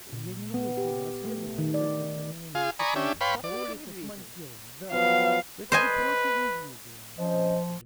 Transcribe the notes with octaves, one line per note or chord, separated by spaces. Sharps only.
A#2
B3
G4
A3
D#3
D5
F4 G#4 F5
D5 G#5 A#5 B5 C#6 D#6
C#4 D4 G4 E5
B4 C#5 F5 G5 B5 C6
D5
F3 F#3 B3 F5
B4 C5 D#5 G#5
F2 F3 C#4 C5 D#5